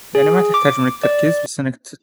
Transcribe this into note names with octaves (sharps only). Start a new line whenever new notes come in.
G#4
D6
D5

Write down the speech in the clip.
يعني ما تحتاج منك تركيز بس إنك